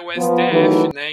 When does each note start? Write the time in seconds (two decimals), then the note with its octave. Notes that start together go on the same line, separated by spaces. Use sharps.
0.16 F3 B3
0.50 D#3 E3 F#3 A3 G4 B4